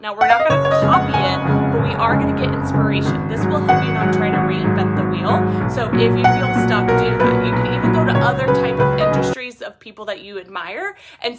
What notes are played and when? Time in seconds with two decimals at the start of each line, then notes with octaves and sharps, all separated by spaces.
0.21 F#5
0.30 F5
0.40 D#5
0.49 F#1 C#5
0.65 C#5
0.72 D#5
0.82 F2 C#3 G#3
0.93 F#5
1.14 F#1 G#5
1.45 F2 C#3 G#3
1.78 F#1
2.09 F2 C#3 G#3
2.41 F#1
2.74 F2 C#3 G#3
3.05 G#1
3.37 G#2 F#3
3.69 G#1 F#5
4.00 G#2 F#3
4.33 G#1
4.64 G#2 F#3
4.96 G#1
5.29 G#2 F#3
5.61 B1
5.93 A#2 F#3
6.24 B1 F#5
6.56 A#2 F#3
6.88 B1 A#4
7.19 A#2 F#3 B4
7.52 B1
7.83 A#2 F#3
8.15 C#2 C#5
8.47 C#3 F#3 B4
8.79 C#2 B4
9.01 D#5
9.11 C#3 F#3